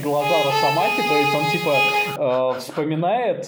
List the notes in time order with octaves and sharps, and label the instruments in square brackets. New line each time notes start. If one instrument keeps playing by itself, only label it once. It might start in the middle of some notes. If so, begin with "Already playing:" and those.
[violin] G#4
A4
G#4
G#4
G#4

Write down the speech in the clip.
глаза Росомахи, то есть он типа э, вспоминает...